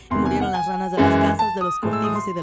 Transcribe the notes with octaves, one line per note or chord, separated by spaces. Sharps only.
E2 C3 D#3 C6
G#5
F#5
G#5
F#2 E3 G#3
A5
D#6
A2 G#3
E6
D#6
C6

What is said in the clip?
y murieron las ranas de las casas, de los cortijos y de